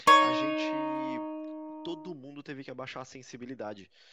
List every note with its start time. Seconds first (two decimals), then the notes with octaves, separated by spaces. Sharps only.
0.07 D#4 C#5